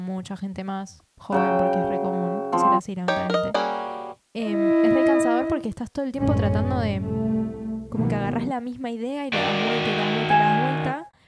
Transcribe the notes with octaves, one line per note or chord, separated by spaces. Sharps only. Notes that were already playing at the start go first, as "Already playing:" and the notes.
C#3 F#3 G5
F3 C4
D#4 G4 C#5
A#4 D#5
G3 A#3 C#4 F#4 G#4
E4 D#5
A1 F#2 B2 D3 G#3 C#4
C2 A3
B2 D#3 F3 G3 A#3 B3
D#3 F#4 D5
G#5 E7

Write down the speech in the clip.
mucha gente más joven porque es re común ser así lamentablemente. Em, es re cansador porque estás todo el tiempo tratando de como que agarras la misma idea y la das vuelta y la das vuelta y la das vuelta